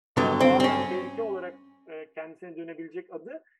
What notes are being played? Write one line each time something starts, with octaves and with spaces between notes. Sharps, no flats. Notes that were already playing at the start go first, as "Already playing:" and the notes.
G2 D3 F#3 B3
C4
C4
C#4